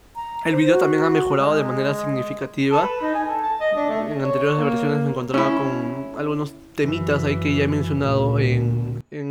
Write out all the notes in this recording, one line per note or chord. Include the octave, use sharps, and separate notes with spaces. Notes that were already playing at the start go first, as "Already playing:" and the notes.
A#5
C5
F#4
G#3
A4
B4
D#4
G#5
A4
A5
D#5
D4
A3
C#5
A#3
C#4 E4
F#2 E3
D2 A#2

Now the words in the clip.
El video también ha mejorado de manera significativa. En anteriores versiones me encontraba con algunos temitas ahí que ya he mencionado en,